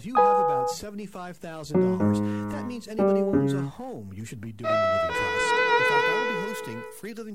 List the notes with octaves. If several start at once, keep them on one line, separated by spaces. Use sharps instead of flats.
B4 G#5 D#6
F#3
G#2
G3
C#3
E5
A4 B4